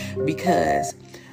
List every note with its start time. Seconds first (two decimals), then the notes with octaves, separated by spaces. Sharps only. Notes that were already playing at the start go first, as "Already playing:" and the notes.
Already playing: D#5
0.16 G4 C5
0.46 F5
0.57 D#5
0.67 F5